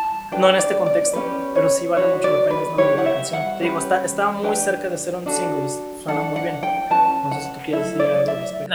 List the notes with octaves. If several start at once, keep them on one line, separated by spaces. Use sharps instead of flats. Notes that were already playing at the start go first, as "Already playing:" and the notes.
Already playing: A5
D4 G4 B4 G5
D5
D5
C#4 G4 B4
C#5
D4 F#4 B4 C#5
D5
B4
E4 G4 B4 C#5
F#5
E5
F#5
C#4 G4 B4
D4 G4 B4 G5
D4 F#4 A4
D4 A4 F#5
F#5
G5
C#4 F#4 B4 A5
F#5
E4 A4 E5
D5
E5